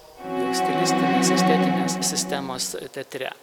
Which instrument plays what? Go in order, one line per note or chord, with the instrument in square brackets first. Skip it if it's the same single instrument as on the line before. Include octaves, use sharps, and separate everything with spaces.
[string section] E3 F#3 C4 C#4 F#4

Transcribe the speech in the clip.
jau stilistinės, estetinės sistemos teatre.